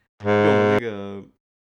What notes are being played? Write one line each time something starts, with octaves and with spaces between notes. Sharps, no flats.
G#2